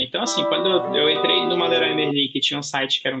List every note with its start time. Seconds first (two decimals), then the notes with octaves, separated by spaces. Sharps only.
0.25 G3 E4
0.55 F#4
0.70 B2
0.85 A4
0.89 G4
1.15 B3
1.60 B2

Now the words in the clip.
Então, assim, quando eu entrei numa Leroy Merlin, que tinha um site que era um